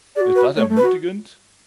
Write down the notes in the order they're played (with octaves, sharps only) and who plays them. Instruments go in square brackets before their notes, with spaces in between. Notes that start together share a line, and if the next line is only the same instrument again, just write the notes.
[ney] G#4 [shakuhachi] D5
[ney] F#4
[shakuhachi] B4
[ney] A3 [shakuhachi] C#5
[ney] A3
[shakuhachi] B4
[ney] F#4